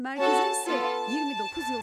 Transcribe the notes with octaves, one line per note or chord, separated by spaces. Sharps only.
C#4 F#4 A4 A5
B3 F4 A4 A5